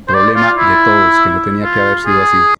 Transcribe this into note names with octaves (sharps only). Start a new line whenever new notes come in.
C5
D5
F4
E4
F4
G#4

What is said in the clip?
problema de todos, que no tenía que haber sido así.